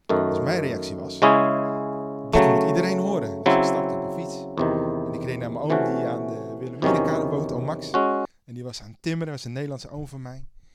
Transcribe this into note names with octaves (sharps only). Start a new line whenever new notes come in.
F#2 D#3 A3
C#3 G#3 C#4 E4 G#4
C#3 F#3 A3
C#3 F#3 C4 E4
E2 C3 D#3
C3 E3 A3 C#4 F#4
E2 C3 D#3 F#3 C#4
G#3 C#4 F#4